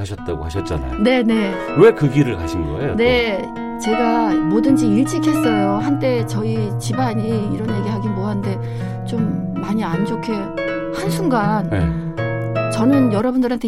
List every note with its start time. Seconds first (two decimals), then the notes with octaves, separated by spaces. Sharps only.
0.18 B3
0.56 E4
0.92 E4
1.31 G#3
1.37 A#4
1.44 B4
1.52 C#5
1.60 D#5
1.67 B3 E5
2.05 B3
2.43 E4
2.80 B3
3.18 A#3
3.56 A#3
3.84 F#5
3.92 D#4 E5
4.31 D#4
4.68 B2
5.05 D#4
5.27 D#5
5.35 E5
5.43 B2 F#5
5.80 B2
6.18 A#2
6.55 A#2
6.93 F#3 D#5
7.31 A#2
7.68 A#2 B4
8.06 A#3
8.43 A#2
8.80 F#3
9.18 E3
9.56 E4
9.92 E3 A#4
10.30 E4
10.57 C#5
10.68 E4 B4
11.06 E3
11.43 E3
11.81 E3
12.17 A#2 C#5
12.55 G#3 E5
12.92 A#2 D#5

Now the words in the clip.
하셨다고 하셨잖아요. 네 네. 왜그 길을 가신 거예요? 또? 네. 제가 뭐든지 일찍 했어요. 한때 저희 집안이 이런 얘기 하긴 뭐한데 좀 많이 안 좋게 한순간 네. 저는 여러분들한테